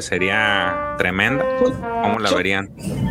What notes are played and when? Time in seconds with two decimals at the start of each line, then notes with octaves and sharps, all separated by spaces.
0.19 D4
1.28 C4
1.82 A#3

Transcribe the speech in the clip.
¿Sería tremenda? ¿Cómo la verían?